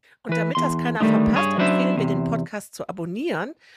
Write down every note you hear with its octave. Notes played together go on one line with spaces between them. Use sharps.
E3 B4
E2 C6
D3 D#3 G3 A3 C4 D#4
G2 G#4 C#5
F#3 C#4 D4 E4 C5 E5
E2 C3